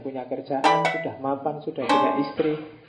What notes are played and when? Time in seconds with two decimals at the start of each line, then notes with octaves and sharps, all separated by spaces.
0.64 A4 D5 G5 B5
0.85 E5 F#5
1.89 C#4 D4 C5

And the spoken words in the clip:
punya kerjaan, sudah mapan, sudah punya istri.